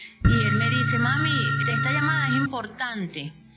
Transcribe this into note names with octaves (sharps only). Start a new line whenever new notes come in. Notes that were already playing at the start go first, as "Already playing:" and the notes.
A2 C#3 F6 A#6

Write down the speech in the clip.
y él me dice, mami, esta llamada es importante